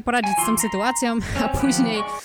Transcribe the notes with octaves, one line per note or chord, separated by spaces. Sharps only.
G#5
E3 F4 C6
A#5 C6
C4 C#4
D#3 F3 B3 G4 B4
G#3 D5 C#6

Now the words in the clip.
poradzić z tą sytuacją, a później